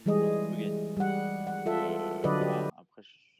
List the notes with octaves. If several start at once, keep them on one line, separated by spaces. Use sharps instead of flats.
E3 G3 G#3 G#4 D#5
G3 F#5
F#5
F4 A4 E5
D3 F#3 B4 D5 D#5
G4